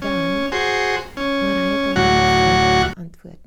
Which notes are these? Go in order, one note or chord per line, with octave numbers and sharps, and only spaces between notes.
C#4
F#4 G#4 C5
C#4
D2 A2 F#3 F#4 F#5